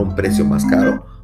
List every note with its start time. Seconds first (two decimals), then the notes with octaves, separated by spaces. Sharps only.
0.25 G#3
0.64 C4
0.82 G6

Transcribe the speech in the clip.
a un precio más caro